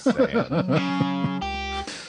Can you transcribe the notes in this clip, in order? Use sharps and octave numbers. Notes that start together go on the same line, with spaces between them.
F#3
C#3
C#2 G4